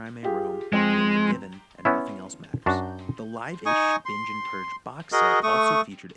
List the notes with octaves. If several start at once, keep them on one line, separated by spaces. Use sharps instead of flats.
F4 G4 G#4
F2 G#3 C4 C6
B3 C#4 E4
F#2 D4 F#4 A#5
D#4 G#5 C#6 D#6
C6
F#4 G#4 A#4 D#5
A3 C#6 D#6